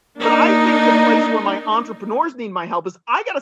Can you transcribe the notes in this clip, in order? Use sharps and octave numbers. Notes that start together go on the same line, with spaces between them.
A#3 D4 D#4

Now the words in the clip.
But I think the place where my entrepreneurs need my help is I got to